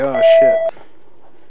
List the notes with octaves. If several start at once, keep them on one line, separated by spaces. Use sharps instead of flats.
E5